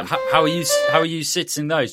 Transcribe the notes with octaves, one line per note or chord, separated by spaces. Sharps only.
C5
D5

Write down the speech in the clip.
Um, how, how, are you? How are you sitting those?